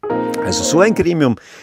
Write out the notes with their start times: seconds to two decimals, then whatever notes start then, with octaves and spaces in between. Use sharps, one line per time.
0.03 G#4
0.10 A#2 F3 C4 D#4 A#4
0.38 A#4
0.60 C#5
0.65 C5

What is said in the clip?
Also so ein Gremium